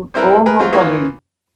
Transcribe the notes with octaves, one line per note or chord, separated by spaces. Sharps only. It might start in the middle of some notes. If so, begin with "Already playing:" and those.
G3 C4 E4 A#4 B4
G#4 A#4 B4
F#3 C4 F4
D#3 E3 A#3 F4 C#5